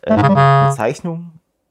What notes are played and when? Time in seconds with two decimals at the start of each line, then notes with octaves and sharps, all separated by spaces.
0.10 A3
0.16 G#2
0.23 C#3
0.29 G3
0.35 C#3